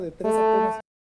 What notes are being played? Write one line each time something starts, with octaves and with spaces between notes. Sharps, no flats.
A3